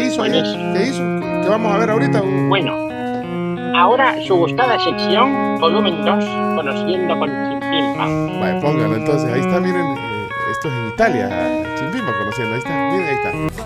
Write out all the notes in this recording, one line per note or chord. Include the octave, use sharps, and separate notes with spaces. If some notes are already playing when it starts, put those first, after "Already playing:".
Already playing: D#4
G#3
F3
F3
D#4
F3
C#3
C#3
D#4
B3
F3
B3
D#4
C#3
F#4
G#3
C#4
G#3
G#3
F#4
G#3
C#4
C#4
C#4
D#3
F#3
D#3
D#3
F#3
C#4
A#4
C#5
A#4
B3
D#4
A#4
C#5
A#4
C#4
G#4
D#3